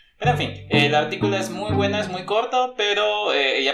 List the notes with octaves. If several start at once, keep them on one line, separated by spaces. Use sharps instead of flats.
A1 G2 D3
C3 F3 A3 D#4 A4
A#2 A3 D#4
G2 D#3 G3 C4 G4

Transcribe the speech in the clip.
Pero en fin, el artículo es muy bueno, es muy corto, pero eh, y a